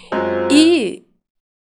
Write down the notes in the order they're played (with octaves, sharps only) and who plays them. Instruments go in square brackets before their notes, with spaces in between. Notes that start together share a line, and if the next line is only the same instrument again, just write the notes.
[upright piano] F#2 F#3 G#3 [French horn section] C4 F4 C5